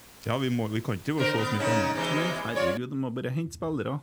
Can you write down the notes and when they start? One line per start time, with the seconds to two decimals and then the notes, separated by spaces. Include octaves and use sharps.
1.18 D3 A#4 C5
1.38 B3
1.59 C#3 C#4 D#4
1.95 B2 E3 G#3
2.55 F4 C#5 D5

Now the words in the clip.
Ja vi, må, vi kan ikke se så mye på andre. Nei, herregud, du må bare hente spillere.